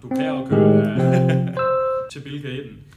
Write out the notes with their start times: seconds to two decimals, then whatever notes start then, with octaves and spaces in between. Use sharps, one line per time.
0.11 C4
0.51 A2 D#3 G#3 G4 G#4
0.95 C3 F3 C4
1.57 C5 E6